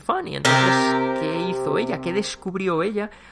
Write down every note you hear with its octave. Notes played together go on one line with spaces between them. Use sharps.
C3 G4 A#4